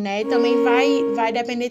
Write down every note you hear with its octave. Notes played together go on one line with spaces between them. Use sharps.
C#4 A#4